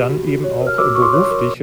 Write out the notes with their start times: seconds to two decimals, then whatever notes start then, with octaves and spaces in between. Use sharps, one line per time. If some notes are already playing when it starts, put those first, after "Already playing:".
Already playing: G4
0.09 F#4
0.27 F#4
0.44 C#5
0.61 A#4
0.67 F6
0.78 F#4 D6 E6
0.95 F#4 C#6
1.02 C6 D6
1.13 C#5
1.31 A#4